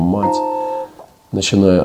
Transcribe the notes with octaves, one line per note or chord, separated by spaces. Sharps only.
D#4 F4 C5 A5 A#5